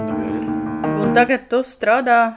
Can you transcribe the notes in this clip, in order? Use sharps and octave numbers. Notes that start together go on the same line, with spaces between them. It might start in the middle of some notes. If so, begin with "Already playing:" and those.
Already playing: A3
D#2
D#2
D#2
D#2
D#3
D#2 A#3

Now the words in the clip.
Nu, jā, jā, jā. Un tagad tu strādā